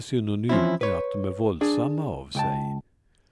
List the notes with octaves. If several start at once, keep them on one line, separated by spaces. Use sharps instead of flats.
E3 F3 C4 C#4 E4
B4 C#5
D4 G#4 D5
C#2 G5 A5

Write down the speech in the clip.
synonymt med att de är våldsamma av sig.